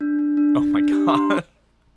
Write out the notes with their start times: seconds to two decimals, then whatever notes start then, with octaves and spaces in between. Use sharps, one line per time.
0.01 D4
0.19 D4
0.37 D4
0.55 D4
0.74 D4
0.92 G4
1.10 D4 A#5 C6